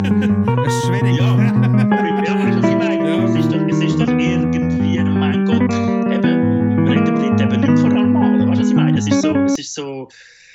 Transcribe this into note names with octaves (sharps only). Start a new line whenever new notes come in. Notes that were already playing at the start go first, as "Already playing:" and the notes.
Already playing: G2
G#3
G2
B2 A#4
B4
B2 A#4
B2
B2
B2
G#3
B2
G#3
G3 G#4
G3
G3
A#2
G3 E4
G3
G3
A#2
D#3
G3
D#3
E2
A#3
D#3 B3
E2
E2
E2
G2
G2
G3
G3
G2 A#3
B3
G3 A#3
G3
G3
E3 B3
G#2
G#2
E3
B3
G#3 A#3
G#3
G#2
G#2
C#4
D#3 B3
G#3
G#2
G#3
G#2
G#3
D#3
G#2
G3 C#4
D#4
G2
C#4